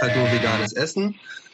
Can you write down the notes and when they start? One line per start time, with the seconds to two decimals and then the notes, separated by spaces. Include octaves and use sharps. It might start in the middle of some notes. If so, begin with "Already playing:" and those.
Already playing: D#5
0.09 G#2
0.25 G#2
0.41 G#2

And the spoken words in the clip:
halt nur veganes Essen.